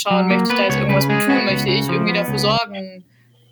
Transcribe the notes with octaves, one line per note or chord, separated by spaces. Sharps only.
F#3
A#3
B3 B4
C#2 C#5
C#3 B4
G#3 G#4
B3 F#4
C#2
C#3
F3
B3
C#2